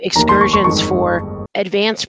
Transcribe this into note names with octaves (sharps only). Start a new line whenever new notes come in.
F1 D#2 D#3 A#3 A#5
C6
C#6
C#6
G1 F2 D#3 G#3 C#6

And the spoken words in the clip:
excursions for advanced